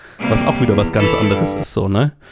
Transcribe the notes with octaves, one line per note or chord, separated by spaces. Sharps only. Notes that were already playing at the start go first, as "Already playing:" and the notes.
C3 G3 A#3
E2
E3 A4 B4
G2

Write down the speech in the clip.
Was auch wieder was ganz anderes ist, so, ne?